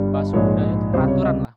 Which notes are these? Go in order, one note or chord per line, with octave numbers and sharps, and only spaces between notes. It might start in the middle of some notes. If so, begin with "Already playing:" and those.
Already playing: G1 G2 G3
D#5
A#1 G#2 F3 G#3 C#5
C#2 C3 G3 C5
C#5
D#5